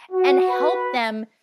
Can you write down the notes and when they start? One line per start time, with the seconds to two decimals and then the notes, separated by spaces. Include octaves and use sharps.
0.12 F#4
0.49 B4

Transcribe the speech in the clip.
And help them